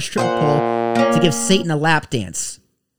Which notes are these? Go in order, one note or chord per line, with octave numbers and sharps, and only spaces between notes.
A#2 C5 D#5 F#5
A#3 C#4